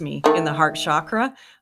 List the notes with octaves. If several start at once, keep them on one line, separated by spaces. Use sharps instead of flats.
D#3 A3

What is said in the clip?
me in the heart chakra.